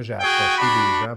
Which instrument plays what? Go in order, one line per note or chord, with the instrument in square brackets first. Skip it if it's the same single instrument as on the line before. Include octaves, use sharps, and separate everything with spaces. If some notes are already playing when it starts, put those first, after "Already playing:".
[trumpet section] F#4 G#4 G5
D4 F#4 B5